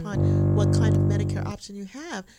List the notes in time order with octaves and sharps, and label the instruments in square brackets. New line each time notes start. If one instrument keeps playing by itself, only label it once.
[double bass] G1